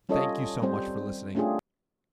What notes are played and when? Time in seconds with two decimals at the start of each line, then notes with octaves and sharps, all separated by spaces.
0.09 G3 C#4 F4 A4 C#5 D#5
0.62 G3 C4 C5
1.35 A3 C#4 D4 F4 G4 G#4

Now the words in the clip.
Thank you so much for listening.